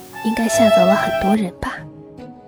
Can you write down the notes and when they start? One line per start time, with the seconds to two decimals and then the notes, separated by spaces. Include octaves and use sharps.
0.15 A5
0.49 E5
0.97 G5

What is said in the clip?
应该吓走了很多人吧？